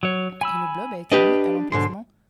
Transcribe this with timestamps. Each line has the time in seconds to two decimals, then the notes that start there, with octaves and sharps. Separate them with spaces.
0.03 F#3 C#5
0.41 G#5 B5 E6
1.12 D4 G4 B4 D#5
1.72 B1 G#2 D3 C6